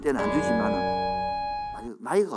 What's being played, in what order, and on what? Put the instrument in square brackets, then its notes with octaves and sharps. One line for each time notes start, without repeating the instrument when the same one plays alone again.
[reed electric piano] C2 D5 B5 [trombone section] F#2 [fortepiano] G#3 [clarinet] G#5